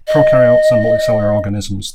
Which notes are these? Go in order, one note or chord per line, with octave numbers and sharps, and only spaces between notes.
D#5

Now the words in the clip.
prokaryotes and multicellular organisms,